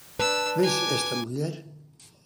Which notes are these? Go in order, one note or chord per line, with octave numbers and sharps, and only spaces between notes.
D4 B4 A5 E6
G#5 D6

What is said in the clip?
Vês esta mulher?